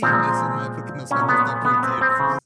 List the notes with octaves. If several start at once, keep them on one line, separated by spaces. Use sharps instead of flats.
A#2 F3 G#3 B3 C4
A#2 F#3 A3 C#4
B3
B3
C4
C4
C#3 E3 A3